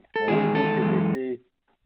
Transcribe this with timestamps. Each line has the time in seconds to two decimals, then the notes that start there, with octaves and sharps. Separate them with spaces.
0.16 A4
0.28 E2 D#3 G#3 G#4
0.55 A4
0.82 F#2 E3 G#3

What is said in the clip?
bon, Westbrook s'est blessé,